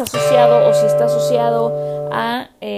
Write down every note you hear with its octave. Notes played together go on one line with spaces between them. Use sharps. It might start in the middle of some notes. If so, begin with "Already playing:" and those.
D3 C4 G4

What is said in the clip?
asociado o si está asociado a